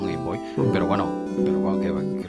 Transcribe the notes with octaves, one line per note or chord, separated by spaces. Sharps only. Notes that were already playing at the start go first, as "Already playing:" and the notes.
Already playing: A3 E4 G4
F#3 A3 D4 G4 B4
G3 C4 F#4 B4